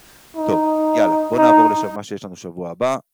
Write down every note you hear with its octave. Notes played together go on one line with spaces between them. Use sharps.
D#4
D#4